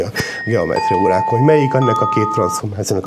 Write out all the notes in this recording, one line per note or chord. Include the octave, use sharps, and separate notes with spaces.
A#6
A5
D#6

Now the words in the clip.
a geometria órák, hogy melyik annak a két transformációnak